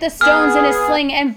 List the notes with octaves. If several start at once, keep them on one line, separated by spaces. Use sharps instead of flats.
B3 G#4 F6